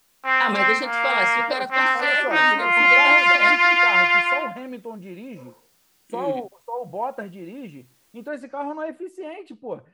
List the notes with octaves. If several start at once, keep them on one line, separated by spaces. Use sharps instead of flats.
C4
C4
A#3
C4
D4
D#4
F4